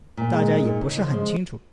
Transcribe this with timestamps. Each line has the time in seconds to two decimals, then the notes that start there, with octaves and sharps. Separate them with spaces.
0.17 A#2
0.33 G#3
0.50 D#4
0.65 A#2
0.81 C#3
0.97 F3
1.14 G#3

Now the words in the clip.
大家也不是很清楚。